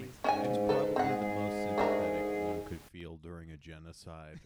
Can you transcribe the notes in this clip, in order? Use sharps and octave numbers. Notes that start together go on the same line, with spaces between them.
G#2 C#4 D#5 G#5
A4 B4
G#2 C4 G#4 F#5
A3 D4 A#4